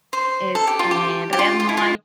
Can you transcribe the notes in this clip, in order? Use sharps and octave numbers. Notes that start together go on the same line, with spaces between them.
C5
A4
G4
F4
G4
G4
F4
F4
E4
F4